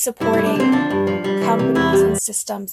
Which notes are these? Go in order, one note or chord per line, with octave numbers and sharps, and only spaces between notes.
G2 E4
G3 E4
D4
D3 C4
F3 D4
G2
F3
G3
E3
C3
E2 E4
G3 G4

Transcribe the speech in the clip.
supporting companies and systems